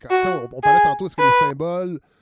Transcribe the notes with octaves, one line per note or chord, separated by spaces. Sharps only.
F#4
G#4
B4